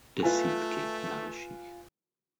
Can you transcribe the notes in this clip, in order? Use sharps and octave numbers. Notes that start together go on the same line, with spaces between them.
A3 F4 B4 G#5